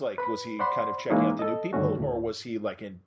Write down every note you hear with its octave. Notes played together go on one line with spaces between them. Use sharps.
B4 B5
C5 D5 F#5 B5 C6
E3 G#3 A#3 C#4 D#4 E4
A4 D#5
G2 D3 D#3 A3 C#4 F#4
D2 A2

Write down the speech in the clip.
Like was he kind of checking out the new people, or was he like in